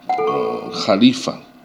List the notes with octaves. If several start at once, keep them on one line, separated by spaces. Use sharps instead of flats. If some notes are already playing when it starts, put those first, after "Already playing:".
F#5
A4
C#6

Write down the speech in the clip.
uh, Khalifa.